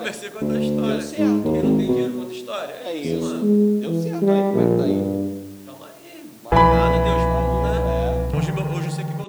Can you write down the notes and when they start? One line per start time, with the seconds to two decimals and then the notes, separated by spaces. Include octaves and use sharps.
0.41 D2
1.18 G#2
1.44 D#2
1.62 G#1
1.88 B2
3.04 E2
3.42 G#3
3.88 E3
4.22 G3
4.53 A#1
4.85 G2
6.52 C2 B2 E3 F3 B5
8.33 D3 E3